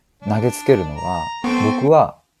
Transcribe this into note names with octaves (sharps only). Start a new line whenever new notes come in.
D4
A#5
A3 B3 C4 C#6